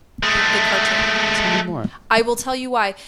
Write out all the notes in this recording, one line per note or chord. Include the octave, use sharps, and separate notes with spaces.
G#3 A3